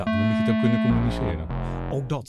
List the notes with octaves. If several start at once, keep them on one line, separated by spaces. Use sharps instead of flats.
A3
A#1
F1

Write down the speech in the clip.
Ja, dan moet je het ook kunnen communiceren. Ook dat.